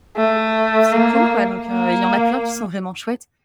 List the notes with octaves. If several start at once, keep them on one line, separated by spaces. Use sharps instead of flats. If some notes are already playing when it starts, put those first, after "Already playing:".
A3
A#3
A#3